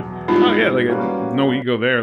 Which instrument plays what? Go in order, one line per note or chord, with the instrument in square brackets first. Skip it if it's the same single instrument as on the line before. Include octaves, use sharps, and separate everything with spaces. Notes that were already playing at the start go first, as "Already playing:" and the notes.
Already playing: [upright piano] E2 B2 F#3
[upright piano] G#2 E3 G3 B3 [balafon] D#4 F4
[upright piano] G3 A#3 C#4 F#4 B4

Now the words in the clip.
of Oh yeah, like I, no ego there.